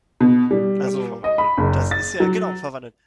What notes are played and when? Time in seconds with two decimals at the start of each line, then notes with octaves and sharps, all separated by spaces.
0.20 B2
0.51 G3
1.24 D#5
1.38 B5
1.57 F#1
1.91 A6
2.20 F#3